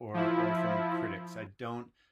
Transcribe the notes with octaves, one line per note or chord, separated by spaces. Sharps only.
F3 E4